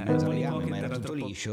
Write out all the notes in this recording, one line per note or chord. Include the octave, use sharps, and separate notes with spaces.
D#3 B3 B4